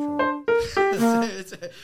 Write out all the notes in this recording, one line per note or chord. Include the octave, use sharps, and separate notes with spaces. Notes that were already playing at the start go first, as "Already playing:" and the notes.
Already playing: D4
C5
A#4
G4
A#3